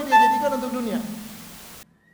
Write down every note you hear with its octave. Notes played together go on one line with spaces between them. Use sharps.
A5